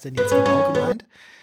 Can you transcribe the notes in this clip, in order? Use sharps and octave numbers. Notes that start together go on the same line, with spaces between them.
B3
C#4
C#4
B3